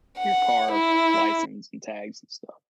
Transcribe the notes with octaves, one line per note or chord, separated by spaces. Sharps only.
F#5
E4